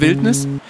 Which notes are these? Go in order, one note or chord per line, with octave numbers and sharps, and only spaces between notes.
C#3